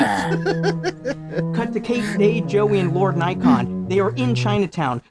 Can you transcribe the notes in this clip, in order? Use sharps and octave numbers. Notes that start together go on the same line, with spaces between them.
E3
E3
D#3
D#3
E3
A#3
G#3
E3
C#3
F#2
A#2
B2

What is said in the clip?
Ah. Cut to Kate, Dade, Joey, and Lord Nikon. They are in Chinatown.